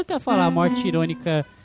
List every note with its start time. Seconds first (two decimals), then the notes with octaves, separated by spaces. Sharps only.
0.29 C4
0.63 B3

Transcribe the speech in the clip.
até falar morte irônica,